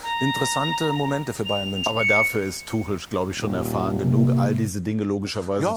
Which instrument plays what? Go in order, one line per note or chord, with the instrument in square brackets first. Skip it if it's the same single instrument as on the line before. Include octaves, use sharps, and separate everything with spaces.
[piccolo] A#5
F7
C#7
[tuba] D#1
[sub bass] C3 [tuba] A#3